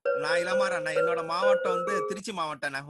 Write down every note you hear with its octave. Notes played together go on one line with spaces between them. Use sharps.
B4 C#5
C5
C5
B4 C#5
C5
A#4
G#4